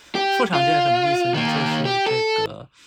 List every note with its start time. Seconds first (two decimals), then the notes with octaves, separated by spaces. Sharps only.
0.15 G4
0.54 F4
1.34 D#3 A#3
1.85 G4
2.06 A4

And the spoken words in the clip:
副厂件什么意思呢？就是这个